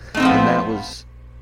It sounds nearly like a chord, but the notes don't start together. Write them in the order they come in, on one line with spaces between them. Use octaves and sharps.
A3 D#4 C4 F3 B3